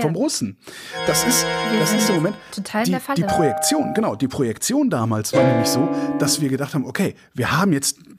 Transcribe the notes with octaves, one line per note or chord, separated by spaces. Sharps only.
E3 A#4 C5 F#5 G#6
D#5 G5
D3 C#4 E4 B4 C5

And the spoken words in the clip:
Vom Russen. Das ist, Wir das ist im Moment die, die Projektion, genau, die Projektion damals war nämlich so, dass wir gedacht haben, okay, wir haben jetzt